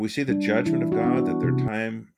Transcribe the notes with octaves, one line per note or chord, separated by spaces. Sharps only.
G3 D4
E3 E4
F#4
B3 D4
F#4
C3